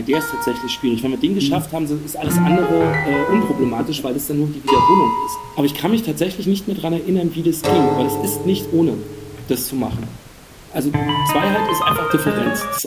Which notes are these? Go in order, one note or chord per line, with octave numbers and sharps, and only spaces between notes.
A#4
F3
F5
G#4
D#2
B6
B4
F#3
G#4 A#5 B5 D6
G#2 D3
D3
B5
D#4
C5
A4
C6
D#6
A#4
C5
G#3
C#5
D6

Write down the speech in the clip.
der ist tatsächlich schwierig. Wenn wir den geschafft haben, ist alles andere äh, unproblematisch, weil das dann nur die Wiederholung ist. Aber ich kann mich tatsächlich nicht mehr daran erinnern, wie das ging. Aber das ist nicht ohne, das zu machen. Also Zweiheit ist einfach Differenz, das